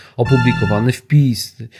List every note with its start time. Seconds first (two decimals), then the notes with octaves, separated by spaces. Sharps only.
0.25 E1 A5 F6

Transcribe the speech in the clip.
opublikowany wpis.